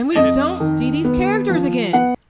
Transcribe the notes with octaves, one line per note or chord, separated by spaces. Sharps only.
F2 D#5
D#3
B3
F3
B3 F#5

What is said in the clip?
And we it's- don't see these characters again.